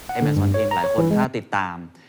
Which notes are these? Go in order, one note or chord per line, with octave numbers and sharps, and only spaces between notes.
F#5
D3
G2
C#5
A#5
C#5
E3
G#3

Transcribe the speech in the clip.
Amazon เองหลายคนถ้าติดตาม